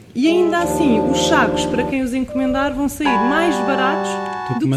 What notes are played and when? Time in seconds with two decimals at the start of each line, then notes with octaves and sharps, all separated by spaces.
0.25 G3 G#3 E5
0.57 D#2 F3 D4
2.29 D5
3.05 G3 F#4 G#5 A5 B5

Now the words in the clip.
E ainda assim, os sacos para quem os encomendar vão sair mais baratos do que